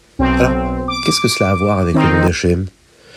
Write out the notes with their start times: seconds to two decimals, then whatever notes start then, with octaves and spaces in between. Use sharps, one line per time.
0.19 B1 C4
0.88 D6
1.94 D#3 C4 D#4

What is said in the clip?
Alors, qu'est-ce que cela a à voir avec le nom d'Hachem?